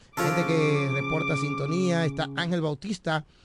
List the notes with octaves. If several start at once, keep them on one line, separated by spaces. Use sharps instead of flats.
C#3 F3 F4 A4 C#5 D6 F#6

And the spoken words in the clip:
gente que reporta sintonía, está Ángel Bautista,